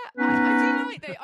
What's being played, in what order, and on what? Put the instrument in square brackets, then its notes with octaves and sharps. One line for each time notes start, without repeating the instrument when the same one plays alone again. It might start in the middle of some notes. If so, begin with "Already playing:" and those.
[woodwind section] B3 C#4 D#4 B4